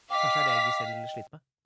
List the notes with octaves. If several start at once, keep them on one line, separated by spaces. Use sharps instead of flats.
D#5 F5 G5 D6 B6